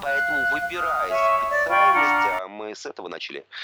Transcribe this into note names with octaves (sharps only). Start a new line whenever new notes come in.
F5 F#6
D#6 F6
C#5 E5 G#5 C#6
D5
F4 G5 B5 C#6
D4 F#5 A#5 F6